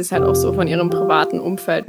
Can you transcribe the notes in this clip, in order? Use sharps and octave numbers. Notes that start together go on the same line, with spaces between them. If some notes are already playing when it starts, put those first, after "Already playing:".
F1 F4 G4
E3
F4 G4